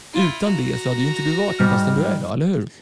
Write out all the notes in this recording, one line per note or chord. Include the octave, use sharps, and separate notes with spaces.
E4 F4
F#4 A#5
G#2 G3 F6